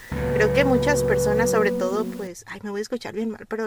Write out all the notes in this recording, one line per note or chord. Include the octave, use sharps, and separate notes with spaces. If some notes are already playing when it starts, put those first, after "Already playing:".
C#2 A2 F#3 A#3 B3 B4